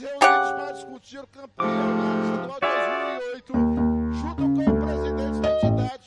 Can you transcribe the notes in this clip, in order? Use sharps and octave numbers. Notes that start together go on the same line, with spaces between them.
C#3 G4 C#5 F#5
G#2 C3 F3 A3 D6
F4 F#4 G#4 D5 E5 G#5
D#2
D#2
C#3
D2
D#5
A1